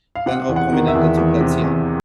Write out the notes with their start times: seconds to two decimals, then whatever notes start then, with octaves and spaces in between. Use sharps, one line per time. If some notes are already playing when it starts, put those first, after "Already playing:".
0.15 F5
0.26 C3 F#5
0.49 E2
0.56 F#5
0.73 D#3
0.88 E5
0.95 E2
1.17 E2
1.41 C3
1.64 E2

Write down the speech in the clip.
dann auch prominenter zu platzieren.